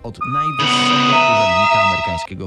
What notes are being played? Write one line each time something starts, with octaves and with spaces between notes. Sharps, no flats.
D#6
C#3 B3
E5 A#5